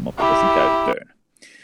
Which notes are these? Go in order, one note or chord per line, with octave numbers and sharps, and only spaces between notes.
E4 G4